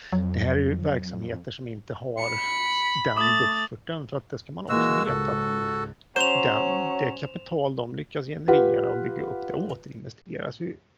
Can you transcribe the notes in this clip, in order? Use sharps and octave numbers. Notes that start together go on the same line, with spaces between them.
F2 F#3
B5 C#7
A3 D6 D#6 A6 F#7
A#2 E3 G#3 A#3 F#4 E6
C#2 G#2 F#4 A4
F#3 C#4 C5 G6 E7 F7
F4 G4 B4 F#5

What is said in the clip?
det här är ju verksamheter som inte har den bufferten för att det ska man också veta att det, det kapital de lyckas generera och bygga upp det återinvesteras ju